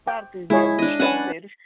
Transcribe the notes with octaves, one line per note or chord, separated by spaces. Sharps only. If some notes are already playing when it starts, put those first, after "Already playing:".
G5
G#3 E4 G#4 C#5
D4 D#5
C#4 B4 F#5 G#5 A5